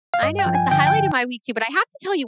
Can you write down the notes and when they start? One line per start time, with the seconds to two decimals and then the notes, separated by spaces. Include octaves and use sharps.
0.14 F5
0.22 G2 D#5
0.39 G5
0.46 F3
0.55 G#5
0.71 D3 G5
0.87 G5